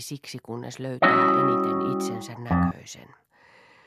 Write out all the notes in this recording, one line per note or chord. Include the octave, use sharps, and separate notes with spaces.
G3 C#4 E4 F#4 C#5 D#5
F2